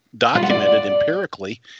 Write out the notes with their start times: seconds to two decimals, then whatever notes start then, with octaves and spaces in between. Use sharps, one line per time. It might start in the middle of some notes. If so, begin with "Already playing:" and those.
0.35 F4
0.43 F#5
0.50 D5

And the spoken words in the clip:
documented empirically